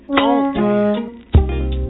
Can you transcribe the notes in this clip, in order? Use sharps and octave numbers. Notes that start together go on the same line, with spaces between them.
C#4
G#3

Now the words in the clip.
don't be.